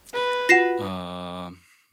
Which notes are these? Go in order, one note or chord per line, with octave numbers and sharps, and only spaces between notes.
B4
F4 F#4 F#5 A#6 C7 E7